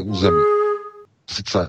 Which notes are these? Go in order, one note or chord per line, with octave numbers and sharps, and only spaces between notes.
F4
G#4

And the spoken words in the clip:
území. Sice